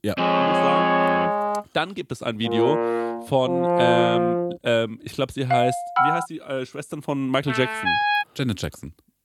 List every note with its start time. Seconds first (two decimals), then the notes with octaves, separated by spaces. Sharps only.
0.18 F3 G#3 C4 C#5
2.44 A#2
3.46 F3
5.51 F5
5.96 F#5 G5 B5 E6 F6
7.46 A3
7.84 G#5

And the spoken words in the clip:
Ja. Muss ich sagen. Dann gibt es ein Video von, ähm, ähm, ich glaube, sie heißt, wie heißt die äh, Schwestern von Michael Jackson? Janet Jackson.